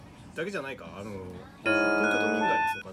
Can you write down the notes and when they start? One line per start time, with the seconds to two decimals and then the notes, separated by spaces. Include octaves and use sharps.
1.66 G#2 E4 C#5 F6 D#7
2.04 F#6
2.41 A5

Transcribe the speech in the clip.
だけじゃないか。あの東京都民外もそうか。